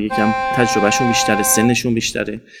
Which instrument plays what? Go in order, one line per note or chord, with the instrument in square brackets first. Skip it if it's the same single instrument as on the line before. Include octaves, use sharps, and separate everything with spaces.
[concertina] C5 [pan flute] G5